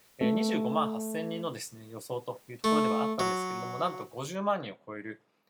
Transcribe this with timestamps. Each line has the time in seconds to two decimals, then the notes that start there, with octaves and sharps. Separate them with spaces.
0.21 A3
2.64 A3
3.19 F#3